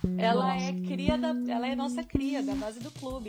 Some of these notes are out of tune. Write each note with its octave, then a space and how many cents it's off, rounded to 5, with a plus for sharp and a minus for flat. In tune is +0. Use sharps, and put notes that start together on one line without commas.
F#3 -30
B3 -15
C#4 -30